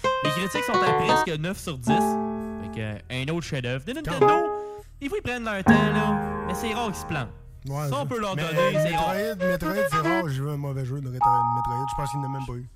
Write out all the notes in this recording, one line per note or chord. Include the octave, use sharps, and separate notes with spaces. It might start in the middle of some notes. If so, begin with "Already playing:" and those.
C5
D#5
B4
F#4
D3
D#4
A3 G4 G#5
G#4
D#2 G#3 G#6
C5
D#5
G#5
D#5
C#5
D#4
C#5
D#6
E4
G#5 A#5 D#6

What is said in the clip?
Les critiques sont à presque 9 sur 10. Fait que, euh, un autre chef-d'œuvre. De Nintendo, des fois, ils prennent leur temps, là. Mais c'est rare qu'ils se plantent. Ouais, ça, on peut leur Mais donner, c'est Metroid, rare. Metroid, c'est rare, j'ai vu un mauvais jeu de Metroid. Je pense qu'il n'a même pas eu.